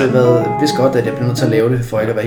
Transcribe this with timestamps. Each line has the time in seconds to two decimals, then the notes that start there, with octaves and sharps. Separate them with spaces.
0.08 C#3 A3
0.25 C#2 E4
0.41 F#3 G#4
0.57 F#3
0.73 F#3
0.89 C#2
1.06 C#3 C#4
1.22 C#3
1.38 C#3 D#4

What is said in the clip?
Ja. Været, vidste godt, at jeg blev nødt til at lave det, for ikke at være